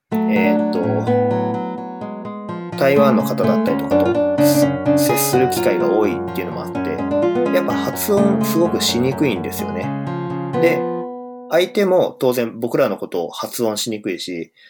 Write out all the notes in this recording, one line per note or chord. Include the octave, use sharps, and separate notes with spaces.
F#3 A3
F#3
D4
F#3
C#4
A2
A2 B3
F#3
F#3
F#3
G#3
G#3
F3
F3
G#3 A3
C#3
G#3 A3
D2 C#4
F#2 D4
F4
F#2 D4
C#3 D4
D4
F#2 C#4
C#3 D4
C#3 G#4
F#2 F#4
F#3 F4
G#3
F#2
F3
F#2
F#2 C#4
G#3 C#4
D4
F3 F4
B3
G#3 C#4
F#2 C#4
F#2
C#3 A3
G#3
F#2
F#2
F#2
F#2
G#3
C#3
F3
C#3
F3 B3